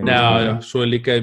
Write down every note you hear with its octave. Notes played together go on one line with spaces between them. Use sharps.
F3 A#3
B3
A#2 A#3
A3